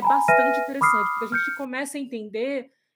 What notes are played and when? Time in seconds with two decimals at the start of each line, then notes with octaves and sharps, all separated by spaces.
0.02 G#5 A#5 B5
0.28 B4 E5 G#5 F6 A#6 D#7
0.81 B5 D6 D#6 F6 C7
1.32 F6 G6 C#7